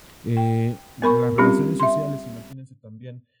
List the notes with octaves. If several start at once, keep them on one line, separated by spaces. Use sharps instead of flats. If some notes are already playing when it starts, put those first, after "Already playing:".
G5
B3 A#4 B5 C#6
G3 C4 C#4 F4 G4
E5 C6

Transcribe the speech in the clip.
Eh, las relaciones sociales, imagínense también